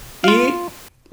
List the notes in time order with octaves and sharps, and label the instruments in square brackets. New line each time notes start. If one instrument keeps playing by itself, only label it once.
[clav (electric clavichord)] F4 F5